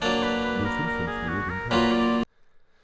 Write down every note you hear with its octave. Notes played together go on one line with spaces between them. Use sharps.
F#3 A#3 D4 D5
B4
B4
A#4
A#4
G#4
F#4
A#4
A#2 F#3 A#3 F4 B4
D5